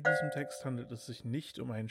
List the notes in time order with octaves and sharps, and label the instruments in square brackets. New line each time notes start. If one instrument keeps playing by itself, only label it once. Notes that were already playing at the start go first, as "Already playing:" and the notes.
[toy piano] C5 D5 F5 F#5